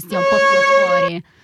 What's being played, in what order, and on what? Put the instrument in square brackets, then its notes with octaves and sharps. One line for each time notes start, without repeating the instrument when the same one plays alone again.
[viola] C#5